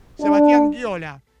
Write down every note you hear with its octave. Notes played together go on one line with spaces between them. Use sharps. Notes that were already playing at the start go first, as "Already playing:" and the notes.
D4